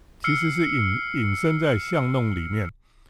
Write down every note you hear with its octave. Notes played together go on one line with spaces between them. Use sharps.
E6 F6 C7 C#7